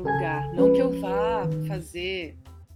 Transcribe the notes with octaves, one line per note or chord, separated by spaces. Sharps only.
C#3 A4 G#5 G#6
F3 G#3 C#4 B4
D#3